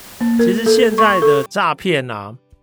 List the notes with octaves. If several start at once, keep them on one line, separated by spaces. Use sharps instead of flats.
A#3
A#4
A4
C#6
A4